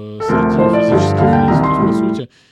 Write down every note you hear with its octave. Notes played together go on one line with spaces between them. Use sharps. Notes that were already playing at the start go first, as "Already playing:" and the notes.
A4
D2 C3 F3 A#4
A2 F3 C5
D5
G2 D3 F3
D#2 D3 G3 F5
G5
C2 C3 D#3 A#5
C6
A2 G3